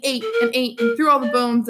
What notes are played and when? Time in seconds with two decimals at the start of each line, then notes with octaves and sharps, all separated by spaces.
0.21 A4
0.32 A#4
0.78 A#4
1.22 D5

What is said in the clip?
ate and ate and threw all the bones